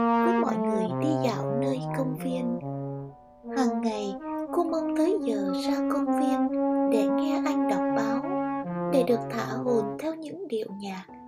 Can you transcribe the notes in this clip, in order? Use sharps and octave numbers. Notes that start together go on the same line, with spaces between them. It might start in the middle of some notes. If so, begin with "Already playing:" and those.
Already playing: A#3
A3
C3
C#3
D#3
F3
C#3
A#3
C4
D#4
C#4
D#4
C#4
C#4
C4
C#4
C#4
F3
C#3
C3
C#3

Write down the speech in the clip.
với mọi người đi dạo nơi công viên. Hàng ngày, cô mong tới giờ ra công viên để nghe anh đọc báo, để được thả hồn theo những điệu nhạc